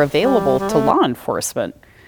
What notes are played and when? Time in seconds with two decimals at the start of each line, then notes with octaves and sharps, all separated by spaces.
0.22 G3
0.59 G3
0.70 A3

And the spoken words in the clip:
available to law enforcement